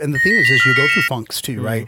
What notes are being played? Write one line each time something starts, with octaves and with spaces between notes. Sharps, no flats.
A#6
B6
F7
F6
C#7
E7